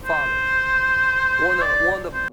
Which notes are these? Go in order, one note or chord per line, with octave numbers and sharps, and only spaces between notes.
C5
D5
C5